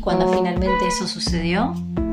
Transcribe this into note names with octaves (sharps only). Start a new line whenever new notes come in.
F#3
B4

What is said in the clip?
cuando finalmente eso sucedió,